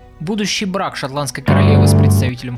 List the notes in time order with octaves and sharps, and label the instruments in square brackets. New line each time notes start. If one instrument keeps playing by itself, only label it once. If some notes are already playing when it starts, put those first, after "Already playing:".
[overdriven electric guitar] D2 [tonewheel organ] G2